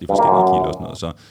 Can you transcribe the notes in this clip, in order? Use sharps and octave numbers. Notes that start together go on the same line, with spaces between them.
G2
A#3
F#2